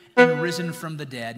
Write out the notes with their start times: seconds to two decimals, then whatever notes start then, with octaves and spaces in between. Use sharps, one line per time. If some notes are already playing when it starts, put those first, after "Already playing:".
0.18 B3